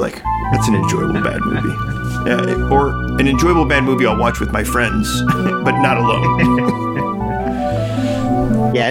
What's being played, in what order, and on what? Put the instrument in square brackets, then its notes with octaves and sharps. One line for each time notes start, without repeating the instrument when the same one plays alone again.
[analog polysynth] A1 A5 C6
G5 B5
A2
D6
A5 C6
E3
B5 D6
A1 D6 F#6
D6 F#6
A1
D6 F#6
A2
D6 F#6
B1
B2
F#3
B1
B1
B2
C2 B5 D6
B2
F#3
C2 C6 E6
D6 F#6
C2
B2
D6 F#6
B1 E6 G6
B2
D6 F#6
F#3
B1 G5 B5
B1
B5 D6
B2
B3 B5 D6
A2
G3
B1 F#5 A5
E5 G5
B3
D5 F#5
A2
E5
C4 D5 F#5
B2
A3